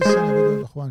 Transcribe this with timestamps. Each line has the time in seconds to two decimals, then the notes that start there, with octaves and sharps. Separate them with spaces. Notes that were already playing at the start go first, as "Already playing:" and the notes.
0.01 C5
0.05 G#3
0.09 G#4